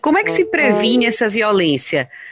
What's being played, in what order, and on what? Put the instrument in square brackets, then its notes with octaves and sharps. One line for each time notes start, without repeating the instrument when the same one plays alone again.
[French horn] E3 [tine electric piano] A4
[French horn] G#3 [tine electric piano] G#4
[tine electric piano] F#4
B4
A4